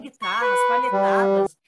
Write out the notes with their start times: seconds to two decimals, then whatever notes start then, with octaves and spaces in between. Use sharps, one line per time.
0.22 C#6
0.42 B4
0.92 G3